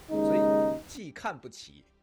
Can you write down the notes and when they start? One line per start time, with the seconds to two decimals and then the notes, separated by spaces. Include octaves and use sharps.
0.10 D#2 C#3 G#3 D#4